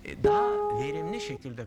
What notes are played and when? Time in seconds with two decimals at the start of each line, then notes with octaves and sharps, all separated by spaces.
0.25 G#4